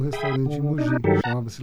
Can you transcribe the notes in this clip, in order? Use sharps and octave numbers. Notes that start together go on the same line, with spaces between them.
G#4 E5 G5 B5 D#6
D3
D4 D#4
G2 D#3 F#3 G4 A4
F#5 A5 A#5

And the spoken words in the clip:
restaurante em Mogi, chamava-se